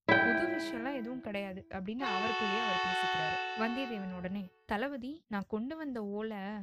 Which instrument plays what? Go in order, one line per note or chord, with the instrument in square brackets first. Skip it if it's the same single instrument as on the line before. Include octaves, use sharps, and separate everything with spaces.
[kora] E4 G5
[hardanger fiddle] F#4 A4